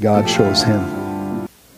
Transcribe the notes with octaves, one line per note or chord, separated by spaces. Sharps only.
A#2 F3 A3 A4
G4
F4
E4
D2 D3 A3 C4 F4
G2 D3 G3 D4
A#2 E4